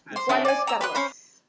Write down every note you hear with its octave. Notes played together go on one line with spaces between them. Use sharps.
C5 C6
C#4 D4 E4
D5 G#5
A#5 E6
B4 C6 F#6
C#4 C5 B5